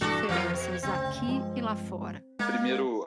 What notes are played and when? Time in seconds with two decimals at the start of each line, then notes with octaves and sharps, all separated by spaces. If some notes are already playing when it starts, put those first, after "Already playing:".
0.01 A#1 G2 E3 D4 F#4 A4
0.29 F2 E3 A#3 F4
0.53 B2
0.83 F#1 D2 C#3 C4
1.27 G2 F3 G#3
2.39 G#3 A#3